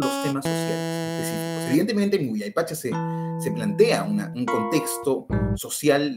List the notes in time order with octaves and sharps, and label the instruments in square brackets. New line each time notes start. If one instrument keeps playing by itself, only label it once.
[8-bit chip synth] C#4
E3
[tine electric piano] E3 B4 A5
F4 A#4 F5 B5 C#6
A#1 G#2 G3